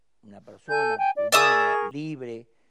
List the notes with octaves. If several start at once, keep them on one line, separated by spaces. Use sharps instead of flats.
A4 G#5 G6
G5 G#5
D5
G#4 A#4 D5 E5 C#6 D#6